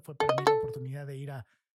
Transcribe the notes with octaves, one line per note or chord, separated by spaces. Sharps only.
A4
D#5
F#4
A4